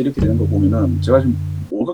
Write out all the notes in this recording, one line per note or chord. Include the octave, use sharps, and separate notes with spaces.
F#2 D3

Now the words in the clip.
이렇게 되는 거 보면은 제가 지금 뭐가